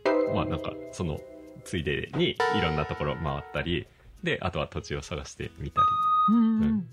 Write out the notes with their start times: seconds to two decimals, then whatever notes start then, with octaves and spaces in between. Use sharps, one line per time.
0.05 D#4 G4 B4 C5 E5 C7
2.40 A4 A#4 F#5 B5 A6
5.77 D#6